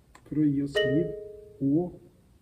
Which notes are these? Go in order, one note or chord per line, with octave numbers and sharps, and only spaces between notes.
G#4 A4 D#5 A#6 F#7